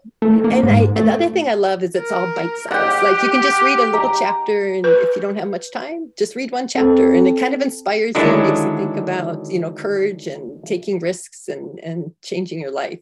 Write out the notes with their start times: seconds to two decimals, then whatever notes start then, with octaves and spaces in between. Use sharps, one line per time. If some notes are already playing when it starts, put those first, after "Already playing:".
0.22 A3
0.44 A#3
0.63 G#2
0.96 A3
1.98 A#4
2.71 G4 F#5 G5
3.93 A#5
4.84 B4
6.75 C4 A4
8.15 D3 D#3 F#3 G#3 D4 E4